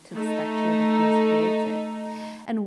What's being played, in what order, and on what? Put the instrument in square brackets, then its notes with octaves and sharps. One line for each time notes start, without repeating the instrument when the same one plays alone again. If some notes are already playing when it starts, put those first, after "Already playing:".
[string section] A3 D#4